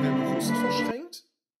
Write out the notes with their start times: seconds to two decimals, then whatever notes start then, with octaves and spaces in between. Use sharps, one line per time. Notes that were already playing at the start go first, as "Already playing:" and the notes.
Already playing: D3 G3 C4 E4
0.46 D#2 D3 G3 A#3 D4 B4